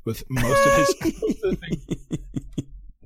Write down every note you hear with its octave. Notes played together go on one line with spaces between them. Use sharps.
C#5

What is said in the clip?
with most of his. most of the things.